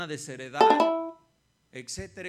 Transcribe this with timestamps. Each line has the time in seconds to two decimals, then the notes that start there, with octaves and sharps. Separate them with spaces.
0.61 A4
0.70 D4
0.80 E4